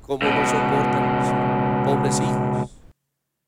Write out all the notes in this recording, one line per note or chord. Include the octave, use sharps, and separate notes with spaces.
C#2 B2